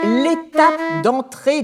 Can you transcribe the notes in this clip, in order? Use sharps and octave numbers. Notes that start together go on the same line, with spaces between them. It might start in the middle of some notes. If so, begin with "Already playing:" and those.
Already playing: E4
D#4
E4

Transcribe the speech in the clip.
l'étape d'entrée